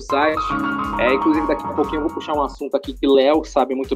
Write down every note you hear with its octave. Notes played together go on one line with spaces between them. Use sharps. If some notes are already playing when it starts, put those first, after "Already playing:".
C6
C#6
D#6
D#2 C#3 G#3 C#4 C#6 F6
C#6 F6
C6 D#6
A#5 C#6
C6 D#6
A#5 C#6
G#5 C6
F2 C#3 G3 A#5 C#6
C6 D#6
C#6 F6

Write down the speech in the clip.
site. É, inclusive, daqui a pouquinho eu vou puxar um assunto aqui que Léo sabe muito